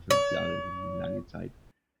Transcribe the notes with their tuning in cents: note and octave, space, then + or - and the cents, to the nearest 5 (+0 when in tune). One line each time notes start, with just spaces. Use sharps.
C#5 +40